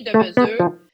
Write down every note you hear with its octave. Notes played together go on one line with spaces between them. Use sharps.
A3
B3
F3